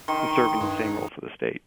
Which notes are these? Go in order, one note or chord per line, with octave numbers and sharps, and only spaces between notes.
D#3 C6
G2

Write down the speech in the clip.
and serving the same role for the state.